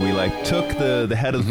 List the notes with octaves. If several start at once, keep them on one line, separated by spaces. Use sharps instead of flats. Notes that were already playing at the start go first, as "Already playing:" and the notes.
Already playing: B3 D#4 G#4 G#5
D4 G#4 G5